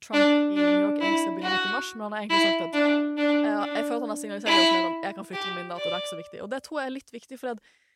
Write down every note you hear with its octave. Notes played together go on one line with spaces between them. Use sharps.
D4
D4
E4
F#4
E4
D4
D4
D4
E4
G4
D5